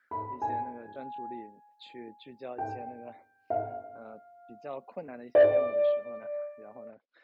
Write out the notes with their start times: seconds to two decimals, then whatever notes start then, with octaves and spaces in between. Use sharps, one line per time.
0.11 B5
0.42 G#5
2.58 G5
3.50 F5
5.35 D5